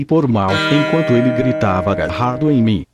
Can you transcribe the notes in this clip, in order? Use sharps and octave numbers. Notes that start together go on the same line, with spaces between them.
D#3 G3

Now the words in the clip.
e por mal, enquanto ele gritava agarrado em mim.